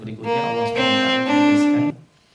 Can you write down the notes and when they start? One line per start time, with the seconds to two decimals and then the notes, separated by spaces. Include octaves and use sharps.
0.25 A#3
0.76 C4
1.26 D4